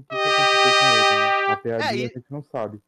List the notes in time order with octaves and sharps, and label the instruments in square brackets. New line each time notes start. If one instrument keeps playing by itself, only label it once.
[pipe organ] G4 [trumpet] D#5